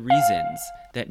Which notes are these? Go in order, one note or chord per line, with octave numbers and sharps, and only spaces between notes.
F5